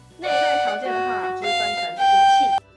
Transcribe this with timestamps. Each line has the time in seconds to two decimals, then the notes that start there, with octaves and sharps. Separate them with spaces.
0.25 D5 F#5
0.85 F#4
1.44 F5
1.98 G5